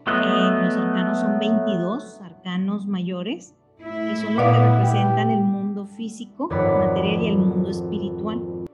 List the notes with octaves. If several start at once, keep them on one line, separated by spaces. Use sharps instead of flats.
F#3 A3 B3 D#5 F#6
A2 E4
A#2 B3 D5 F5
G4
G#1 F2 C#5 D5 F#5 B5